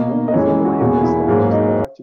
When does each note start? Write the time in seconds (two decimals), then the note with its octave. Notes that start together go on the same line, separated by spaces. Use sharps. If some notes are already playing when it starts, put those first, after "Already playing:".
Already playing: B2 A#3 D#5
0.28 D#5
0.33 F#2 E3 G#3 C#5
0.65 F#4
0.81 E2 B2 A#3 F#4
1.03 E4
1.28 G#2 F#3 A#3
1.51 D#4